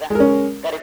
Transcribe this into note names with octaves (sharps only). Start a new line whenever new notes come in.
G#3 C#4 A#4